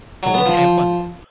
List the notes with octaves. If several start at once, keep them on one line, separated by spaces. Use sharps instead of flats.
F#3
B3
F3
F3